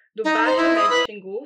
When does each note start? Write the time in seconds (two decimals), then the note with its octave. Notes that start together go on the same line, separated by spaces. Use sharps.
0.24 D#4
0.45 C5
0.57 E4
0.76 D#6
0.90 B4